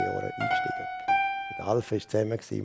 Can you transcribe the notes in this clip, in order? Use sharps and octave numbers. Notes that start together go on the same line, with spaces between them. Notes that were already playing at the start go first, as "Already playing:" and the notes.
Already playing: F#5
F5
F#5
G5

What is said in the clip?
Jahren eingestiegen. Und Alfa war zusammen